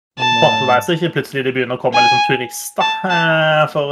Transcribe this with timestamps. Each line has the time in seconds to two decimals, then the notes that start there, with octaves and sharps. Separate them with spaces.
0.18 A5
1.93 G#5
2.81 A5
3.10 A5